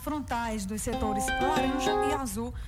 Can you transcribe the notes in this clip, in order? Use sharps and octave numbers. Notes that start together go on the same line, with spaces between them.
C4
G5
F#4
C4
G#4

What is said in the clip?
frontais dos setores laranja e azul.